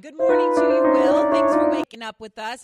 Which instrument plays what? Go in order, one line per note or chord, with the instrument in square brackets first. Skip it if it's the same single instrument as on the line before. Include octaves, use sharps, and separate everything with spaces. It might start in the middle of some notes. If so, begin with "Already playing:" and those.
[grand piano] E4 [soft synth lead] C5
[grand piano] D#4 F4 [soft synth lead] B4
[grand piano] D4 E4
[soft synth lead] C5
[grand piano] C#4 D#4
E4
[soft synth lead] C#5
[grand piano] C#4 D#4 [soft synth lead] D5
[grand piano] D4 E4 [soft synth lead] C#5
[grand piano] D#4 F4 [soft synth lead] D5